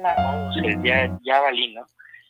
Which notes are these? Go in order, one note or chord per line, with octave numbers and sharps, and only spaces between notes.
F#5
F#2 F5
F3 B3 D#4
F#2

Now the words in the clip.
no, o sea, ya, ya valí, ¿no?